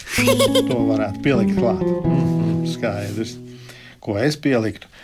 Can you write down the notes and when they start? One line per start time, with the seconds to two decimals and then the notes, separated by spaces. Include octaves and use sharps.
0.18 A2 B3
0.48 C#4
0.79 C#4
1.34 G3
1.57 F#3
1.81 F3
2.04 B2 E3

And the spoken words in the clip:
To varētu pielikt klāt. Mhm, skaidrs. Ko es pieliktu?